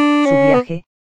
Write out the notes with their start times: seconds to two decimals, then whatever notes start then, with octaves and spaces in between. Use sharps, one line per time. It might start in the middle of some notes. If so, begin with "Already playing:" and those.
Already playing: D4
0.26 C#4
0.54 B3